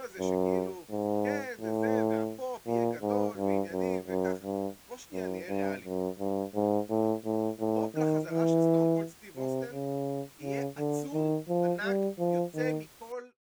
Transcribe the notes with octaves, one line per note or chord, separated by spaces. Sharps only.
F#2
G#2
A2
A#2
G#2
G2
F#2
F#2
G2
F#2
G2
F#2
G2
G#2
A2
A2
A2
D#3
E3
C3
C#3
C#3
D3
D#3
F3
G3
F3
D#3